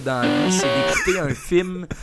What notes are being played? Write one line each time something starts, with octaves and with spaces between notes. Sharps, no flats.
B3 D4
F#3
G4 C#5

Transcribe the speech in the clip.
dans la vie, c'est d'écouter un film